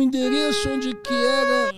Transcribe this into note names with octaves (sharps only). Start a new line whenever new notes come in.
G#4
C#5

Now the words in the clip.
endereço onde que era